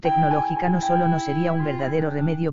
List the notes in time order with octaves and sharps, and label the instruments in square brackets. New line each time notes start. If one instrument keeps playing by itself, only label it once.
[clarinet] E4 [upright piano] G5
[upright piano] G#5
G#5
G5
[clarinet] E4
F4
E4
D4
D4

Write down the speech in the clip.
tecnológica no solo no sería un verdadero remedio